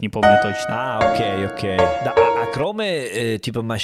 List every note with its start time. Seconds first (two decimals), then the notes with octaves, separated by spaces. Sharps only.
0.23 D#5 F#5
1.01 C#5 F5
1.78 C#5 F5
2.17 A#4 C#5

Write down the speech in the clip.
не помню точно. А, окей окей. Да, а, а кроме э, типа